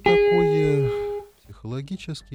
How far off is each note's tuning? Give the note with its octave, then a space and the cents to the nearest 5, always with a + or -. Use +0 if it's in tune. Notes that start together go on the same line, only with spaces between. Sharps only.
G#4 -20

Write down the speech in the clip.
такое психологически